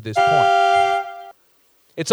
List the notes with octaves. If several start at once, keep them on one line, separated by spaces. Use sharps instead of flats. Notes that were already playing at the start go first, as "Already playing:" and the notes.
G4 F5